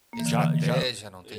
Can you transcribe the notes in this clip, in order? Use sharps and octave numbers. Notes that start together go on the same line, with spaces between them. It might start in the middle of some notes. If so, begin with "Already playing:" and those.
A#3
E3
D3
E3
D#3